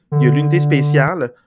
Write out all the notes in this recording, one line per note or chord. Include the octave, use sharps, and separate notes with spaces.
D3